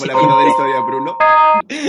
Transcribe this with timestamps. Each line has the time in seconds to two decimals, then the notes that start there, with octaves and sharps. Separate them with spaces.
0.14 C5 A#5 C6
1.20 D#5 A#5 D#6 G#6 C7 D#7